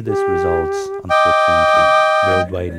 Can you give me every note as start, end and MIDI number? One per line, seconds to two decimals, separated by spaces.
0.06 0.98 67
1.10 2.41 75
1.10 2.41 79
1.10 2.36 86